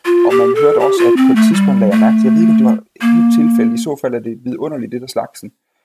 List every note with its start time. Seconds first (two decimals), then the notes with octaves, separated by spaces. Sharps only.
0.06 F4
0.30 G4
0.55 A4
0.80 G4
0.98 F4
1.17 C4
1.36 A3
1.54 G3
1.91 A3
3.02 A#3